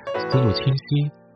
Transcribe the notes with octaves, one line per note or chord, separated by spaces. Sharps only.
C#5
A2 E3 F#4 B4
A4 C#5